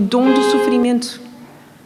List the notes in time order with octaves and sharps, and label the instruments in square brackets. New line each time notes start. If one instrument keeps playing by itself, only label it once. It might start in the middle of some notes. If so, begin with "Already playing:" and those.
[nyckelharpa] G#4 C5